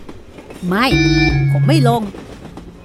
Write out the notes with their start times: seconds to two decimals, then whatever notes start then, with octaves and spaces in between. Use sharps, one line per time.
0.91 A1 D3 D#4 E4 F#5
1.31 C#3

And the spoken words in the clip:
ไม่ผมไม่ลง